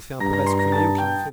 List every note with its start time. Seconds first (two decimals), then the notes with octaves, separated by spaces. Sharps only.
0.20 G2 A#5 A#6
0.33 A#5 A#6
0.46 C6 C7
0.59 A#5 A#6
0.72 A5 A6
0.98 G5 G6